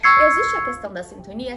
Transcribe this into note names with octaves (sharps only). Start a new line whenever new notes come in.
C#6 E6 G#6 C7 C#7